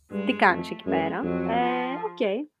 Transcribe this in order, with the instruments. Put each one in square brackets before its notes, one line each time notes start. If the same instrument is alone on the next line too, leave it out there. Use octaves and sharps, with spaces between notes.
[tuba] G2 [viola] G#3
[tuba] F2 [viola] A3
[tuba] F#2 [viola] G#3
[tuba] F2 [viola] F#3
[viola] F3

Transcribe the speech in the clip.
τι κάνεις εκεί πέρα» ε, OK, okay,